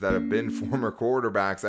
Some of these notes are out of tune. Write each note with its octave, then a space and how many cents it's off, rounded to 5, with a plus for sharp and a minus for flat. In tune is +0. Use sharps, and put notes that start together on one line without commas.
A#3 +0 C#4 +45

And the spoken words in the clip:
that have been former quarterbacks.